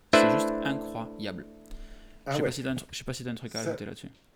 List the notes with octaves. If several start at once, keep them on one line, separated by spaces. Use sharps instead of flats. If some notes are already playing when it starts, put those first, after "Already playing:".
A3 D4 E4 B4 C5 E5